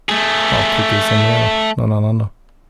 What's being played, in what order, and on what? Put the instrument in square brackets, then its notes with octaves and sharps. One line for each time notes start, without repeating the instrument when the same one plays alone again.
[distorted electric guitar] A3 G#4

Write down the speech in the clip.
ja, trycka i sig mer då. Någon annan då.